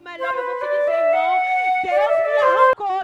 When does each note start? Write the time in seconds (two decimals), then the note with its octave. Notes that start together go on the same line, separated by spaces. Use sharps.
0.19 C5
0.35 B4
0.62 D5
0.87 E5
1.13 F#5
1.91 D5
2.01 D5
2.07 E5
2.25 D5
2.42 C5
2.57 C5